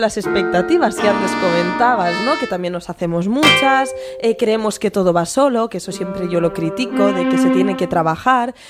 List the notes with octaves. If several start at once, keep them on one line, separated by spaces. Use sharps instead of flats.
A3 D#4 F4 F#4
C2 G#3 A#3 D4 D#4
A4
G4 C5 G5
G3
C4